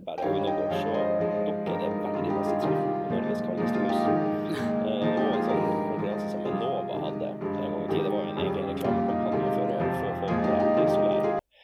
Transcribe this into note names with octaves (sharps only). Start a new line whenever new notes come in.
G5
G2 D#3 G3 C#5 F5
D#5 G5
G2 F3 G#3 C#5 F5
C5 D#5
G#2 F3 G#3
G2 F3 G#3 G4 A#4
D#4
G2 D#3 G#3 F4
D#4 G4
F4 G#4
C3 D#3 G3 F4
A#2 F3 G#3
A#2 F3 G#3 D#4
F4
D#4 G4
G#2 D#3 G#3
G#3
A#2
A#2 F3 G#3 D#4
D#4 G4
F4 G#4
G2 D#3 G#3 G4 A#4
G#2 F3 G#3
C3 G3 F4 G#4
C3 D#3 G#3
G2 F3 G#3
G#2 D#3 G3 D#4 G4
F2 C#3 G3
A#2 G3 F4
D#4
C3 D#3 G#3 F4
F2 C3 F3
A#2 F3 G#3 F4 G#4
D#4 G4
D#4 G4
C3 D#3 G#3 F4
D#4 G4
D#4 G4
F4 G#4